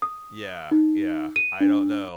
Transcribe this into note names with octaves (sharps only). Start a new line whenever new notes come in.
D#6
D#4
D#7
D4